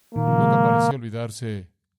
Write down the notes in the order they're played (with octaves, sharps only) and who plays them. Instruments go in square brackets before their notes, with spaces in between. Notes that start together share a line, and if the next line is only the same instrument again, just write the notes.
[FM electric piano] A#2 D#3 [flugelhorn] A#3
[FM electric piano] C#3 F3
D#3 G#3